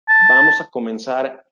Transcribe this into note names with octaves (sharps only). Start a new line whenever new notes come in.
A5